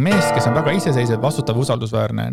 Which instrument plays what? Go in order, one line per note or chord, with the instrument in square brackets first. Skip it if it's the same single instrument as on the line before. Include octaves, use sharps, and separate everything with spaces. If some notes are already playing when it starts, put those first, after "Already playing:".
[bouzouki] A2 D3 A#3 B4